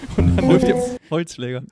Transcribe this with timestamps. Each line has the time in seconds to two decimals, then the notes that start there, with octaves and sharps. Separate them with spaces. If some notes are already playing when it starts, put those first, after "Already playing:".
0.19 F2
0.43 C4
0.63 B3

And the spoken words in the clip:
Und dann dürft ihr. Holz, Holzschläger.